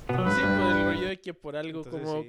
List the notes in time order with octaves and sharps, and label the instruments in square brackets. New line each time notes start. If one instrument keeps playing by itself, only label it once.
[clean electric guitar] B2 B3
F#3
[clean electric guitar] G2 G3 [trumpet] B4
[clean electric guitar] G2 G3
[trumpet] B4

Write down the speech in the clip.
Entonces... Sí, por el rollo de que por algo, Entonces, como, sí.